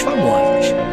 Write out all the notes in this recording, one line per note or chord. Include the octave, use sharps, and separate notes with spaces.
C#5 D#5 G#5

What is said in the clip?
famosas.